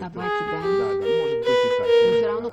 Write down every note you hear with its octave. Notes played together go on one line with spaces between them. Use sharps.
G#4
G4
A#4
B4
A#4